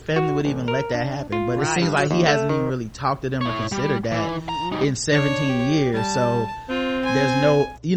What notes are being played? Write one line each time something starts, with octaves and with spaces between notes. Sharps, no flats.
F#4
A1
A#4
D4
F4
G2
F#3
D#2
A3
D#3
E4 C#5
G3
E3
A#5
G3 D#4
D4 C#5
G4
G3 A5
C4 F4
G#5